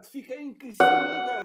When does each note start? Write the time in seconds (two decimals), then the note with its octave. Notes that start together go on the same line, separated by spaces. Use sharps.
0.80 F#5